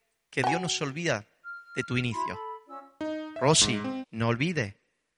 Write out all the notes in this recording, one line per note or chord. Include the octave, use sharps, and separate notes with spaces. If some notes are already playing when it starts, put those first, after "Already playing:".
F#4 G#5
F6
E4 F#4 B5 C6
A4 B5
C#4 F4 D5 E6
D#4
E5
G#2
C4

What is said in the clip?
que Dios no se olvida de tu inicio. Rosy, no olvide